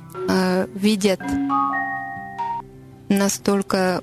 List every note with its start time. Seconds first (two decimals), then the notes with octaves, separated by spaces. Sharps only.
0.15 F#4
1.20 G3 C#4
1.50 G#5 C#6 D#6
1.70 F5 G5 A#6
2.39 A#5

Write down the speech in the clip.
э, видят настолько